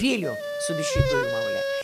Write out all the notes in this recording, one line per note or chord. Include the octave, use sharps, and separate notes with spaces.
D#5
D5
C5
C#5
C5
B4
C#5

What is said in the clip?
filho substitui uma mulher.